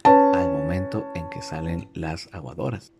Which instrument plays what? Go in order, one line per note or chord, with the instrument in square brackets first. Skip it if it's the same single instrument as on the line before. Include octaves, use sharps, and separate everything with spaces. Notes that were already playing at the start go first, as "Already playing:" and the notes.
[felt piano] C#4 B4 A5